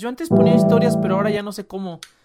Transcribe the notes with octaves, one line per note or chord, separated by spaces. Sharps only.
A2 E3 G3